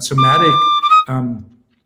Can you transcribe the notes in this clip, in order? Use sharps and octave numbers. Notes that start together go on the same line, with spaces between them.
D6
D6
D#6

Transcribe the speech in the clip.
somatic um,